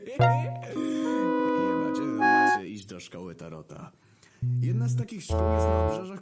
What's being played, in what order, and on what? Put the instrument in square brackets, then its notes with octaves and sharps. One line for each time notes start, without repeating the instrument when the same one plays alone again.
[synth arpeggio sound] B2 F5 A#5
[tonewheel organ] C4 D#4
[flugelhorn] B4
[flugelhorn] F#4 [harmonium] G#5
[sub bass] B2
[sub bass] E2 [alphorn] A2